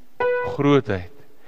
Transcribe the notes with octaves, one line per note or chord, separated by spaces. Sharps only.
B4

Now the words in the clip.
grootheid,